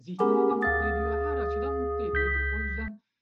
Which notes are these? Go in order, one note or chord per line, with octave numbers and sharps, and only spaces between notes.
B3 C#4 G4 G#4 A#4 B5
D2 G#4 F5 A6
C#2 G6 B6